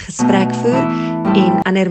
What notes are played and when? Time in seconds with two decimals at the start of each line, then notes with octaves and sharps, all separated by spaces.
0.19 B2 A3 D#4
0.72 E3 A3 E4 A4 E5
1.25 A2 G3 C4 E4 A4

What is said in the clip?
gesprek voer en ander